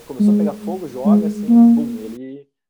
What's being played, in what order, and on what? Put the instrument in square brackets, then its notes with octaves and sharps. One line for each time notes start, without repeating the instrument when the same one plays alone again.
[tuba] G#3
G#3
A#3